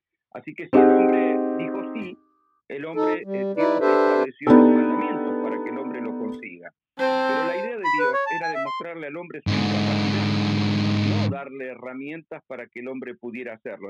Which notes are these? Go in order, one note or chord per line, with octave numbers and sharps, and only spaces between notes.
C4 D#4 G4 G#4 F#5
D#4 A4
G3
D#4 E4 B4 D5
D4 G4 A4 B4 C5 E5
B3 D4 D#4 G4 A4
C4 C5 A5
B5
B4
C#5
A5
G#5
E5
C6
G#2 D3